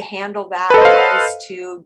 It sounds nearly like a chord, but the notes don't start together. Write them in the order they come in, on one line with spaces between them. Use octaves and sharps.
B4 A4 D#5 C5 F5